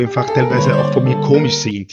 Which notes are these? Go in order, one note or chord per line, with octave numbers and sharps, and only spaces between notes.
G4
G#4
A4
A#4
D3 G3 A#3 B4
C#5
C5
C#5
D5
D3 G3 A#3 A4
A#4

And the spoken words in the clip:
einfach teilweise auch von mir komisch sind.